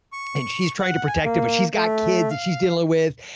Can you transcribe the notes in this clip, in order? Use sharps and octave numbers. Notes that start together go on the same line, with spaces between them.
C#6
F#5
G#5
A#3
A3
F5